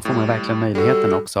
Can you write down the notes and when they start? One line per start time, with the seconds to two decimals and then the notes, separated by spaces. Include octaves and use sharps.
0.05 A2 G3
0.75 G3 F#4 A4